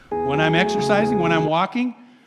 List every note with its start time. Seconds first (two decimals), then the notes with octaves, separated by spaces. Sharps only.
0.11 E2 G#4
0.33 F#3
0.55 A3
0.77 C#3
0.98 E2
1.19 F#3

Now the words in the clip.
when I'm exercising, when I'm walking,